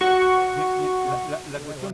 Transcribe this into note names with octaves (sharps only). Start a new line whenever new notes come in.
F#4 C#6